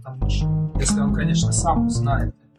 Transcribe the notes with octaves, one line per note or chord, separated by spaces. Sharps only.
G1
D#3
F#1
G#3
A1
E3
A2
D#1
A#3
A#2
G#1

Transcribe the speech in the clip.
там ищет. Если он, конечно, сам знает.